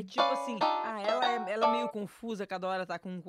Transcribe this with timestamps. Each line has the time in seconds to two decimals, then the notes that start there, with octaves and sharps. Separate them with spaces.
0.18 C#4 B4 D5 F5
0.61 D4 D#4 F4 G4 A4
1.04 G#3 E5
1.22 F#4 F#5 G5 A#5
1.61 A4 D5 E5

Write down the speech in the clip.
É tipo assim, ah, ela é, ela é meio confusa, cada hora tá com o